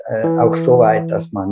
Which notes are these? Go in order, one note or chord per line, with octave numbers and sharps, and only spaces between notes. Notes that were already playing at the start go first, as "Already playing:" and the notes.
E3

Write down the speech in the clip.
äh, auch so weit, dass man